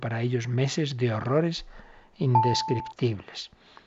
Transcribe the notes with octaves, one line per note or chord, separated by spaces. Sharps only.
A5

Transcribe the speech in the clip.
para ellos meses de horrores indescriptibles.